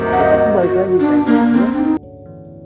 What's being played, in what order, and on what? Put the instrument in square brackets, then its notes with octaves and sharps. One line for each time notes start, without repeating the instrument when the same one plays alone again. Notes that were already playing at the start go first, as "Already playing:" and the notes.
Already playing: [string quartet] D2 C3 D#3 F#3
[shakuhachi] F#5
D#5
F#4
D4
A#3
C4
D4
D#4